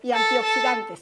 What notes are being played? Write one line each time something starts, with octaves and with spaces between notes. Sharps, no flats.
A4
A4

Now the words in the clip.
y antioxidantes.